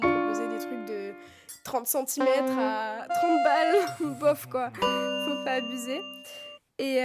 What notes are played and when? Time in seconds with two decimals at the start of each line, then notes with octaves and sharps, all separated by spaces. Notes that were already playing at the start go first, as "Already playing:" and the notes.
0.02 D4 F4 C#6 C#7
2.20 C4
3.10 F5
4.82 G3 C4 B4 D5 F7